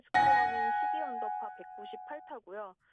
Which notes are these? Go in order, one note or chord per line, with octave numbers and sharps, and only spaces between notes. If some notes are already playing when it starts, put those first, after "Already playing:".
F#5 G#5 A#6